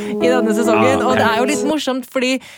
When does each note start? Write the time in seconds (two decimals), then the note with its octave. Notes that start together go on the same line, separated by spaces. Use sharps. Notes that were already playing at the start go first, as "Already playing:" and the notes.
Already playing: G#3
0.21 E4
0.65 E4
1.09 A3
1.53 B3